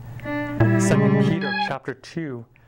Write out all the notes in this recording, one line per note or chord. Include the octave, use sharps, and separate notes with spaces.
D4
A#2 G3 E4
C#3 G#3
G#5